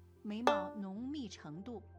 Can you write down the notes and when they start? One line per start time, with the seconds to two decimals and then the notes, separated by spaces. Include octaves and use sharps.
0.47 D4